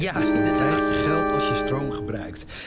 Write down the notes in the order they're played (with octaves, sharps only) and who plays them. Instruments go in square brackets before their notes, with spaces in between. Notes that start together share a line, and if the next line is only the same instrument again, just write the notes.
[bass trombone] G#3 [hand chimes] D#4 E4 [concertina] G4 D5 G5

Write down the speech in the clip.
Ja, dus dan inderdaad. krijg je geld als je stroom gebruikt.